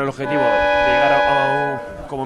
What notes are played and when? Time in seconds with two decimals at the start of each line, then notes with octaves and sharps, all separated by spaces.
0.23 D4 B4 G#5